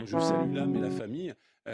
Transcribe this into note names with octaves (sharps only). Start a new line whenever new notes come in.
E3 C#4
F#3
C#3
F#3
F#3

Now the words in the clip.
dont je salue l'âme et la famille,